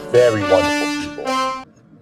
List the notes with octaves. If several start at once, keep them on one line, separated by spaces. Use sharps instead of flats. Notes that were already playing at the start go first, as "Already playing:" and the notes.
Already playing: G2 D3 F#3
F#4
D4
C4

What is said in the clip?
very wonderful people.